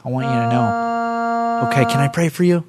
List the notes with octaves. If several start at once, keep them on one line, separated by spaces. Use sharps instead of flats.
A#3 F6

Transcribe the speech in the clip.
I want you to know. Okay, can I pray for you?